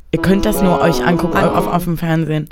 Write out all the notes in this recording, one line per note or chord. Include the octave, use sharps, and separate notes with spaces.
E3
C#3
B2
E3
C#3
G#2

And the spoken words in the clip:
Ihr könnt das Nee. nur euch angucken, Auf, Angucken. auf dem Fernsehen.